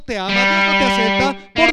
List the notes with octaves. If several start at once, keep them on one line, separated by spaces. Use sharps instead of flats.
G3
A#3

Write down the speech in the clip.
te ama, Dios no te acepta, por